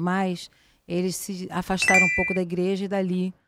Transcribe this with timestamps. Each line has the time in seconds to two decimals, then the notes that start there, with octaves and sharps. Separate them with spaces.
1.82 E7
1.88 B6
1.94 D7